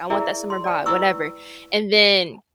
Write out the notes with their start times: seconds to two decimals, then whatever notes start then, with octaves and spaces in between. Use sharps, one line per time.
0.10 E4 G#4 A#4 D5 E5
0.50 C6
0.64 D5 G5
0.86 E4 B4 C#6 E6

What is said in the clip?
I want that summer bod, whatever. And then